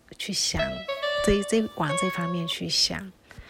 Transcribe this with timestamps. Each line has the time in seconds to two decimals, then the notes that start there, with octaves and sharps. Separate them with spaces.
0.59 E5
0.89 C#5
1.02 D5
1.89 C#5